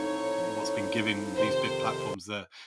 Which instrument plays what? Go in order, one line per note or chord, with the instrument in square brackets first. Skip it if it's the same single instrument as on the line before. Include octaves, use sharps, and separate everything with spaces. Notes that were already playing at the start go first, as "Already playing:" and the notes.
Already playing: [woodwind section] A2 F3 C4 D#4 [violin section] C#5
[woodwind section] F2 C3 D#3 [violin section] C5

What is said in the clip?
what's been giving these big platforms the